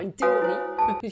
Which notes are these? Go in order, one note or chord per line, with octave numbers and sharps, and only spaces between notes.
F#4 B4 C#5 F5 G#5 D#6
E4 C5
G#4 A5